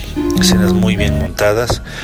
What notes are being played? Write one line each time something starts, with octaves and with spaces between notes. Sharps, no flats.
D4 F4
F#3
D2 D#5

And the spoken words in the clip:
escenas muy bien montadas.